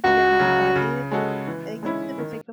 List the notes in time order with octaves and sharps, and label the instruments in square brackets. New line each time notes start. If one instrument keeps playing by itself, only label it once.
[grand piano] C#2 [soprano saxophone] F#4
[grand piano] C#3 F#3
C#3
G#3 C#4 F#4 A4
E3
G#3 C#4 E4
D#3